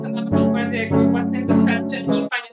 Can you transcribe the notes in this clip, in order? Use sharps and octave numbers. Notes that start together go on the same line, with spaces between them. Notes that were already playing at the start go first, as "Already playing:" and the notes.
Already playing: D3 F#3 A3 C#4
G2 D3 F#3 A3 C#4
G2 D3 F#3 A3 C#4
G2 D3 F#3 A3 C#4
C#3 E3 G#3